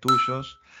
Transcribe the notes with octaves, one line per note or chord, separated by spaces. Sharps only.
E6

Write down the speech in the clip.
tuyos,